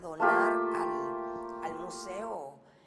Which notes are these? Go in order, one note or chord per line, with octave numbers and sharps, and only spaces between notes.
A3 A#3 F4 G4